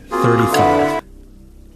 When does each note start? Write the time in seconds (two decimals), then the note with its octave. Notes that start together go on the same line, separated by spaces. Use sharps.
0.12 A#3 C4 F4 F#4 G#4
0.52 D3 E4 A4 B4 F#5